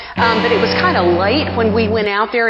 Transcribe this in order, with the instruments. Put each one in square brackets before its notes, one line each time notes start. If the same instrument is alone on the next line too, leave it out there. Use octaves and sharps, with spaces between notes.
[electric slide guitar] F#2 B4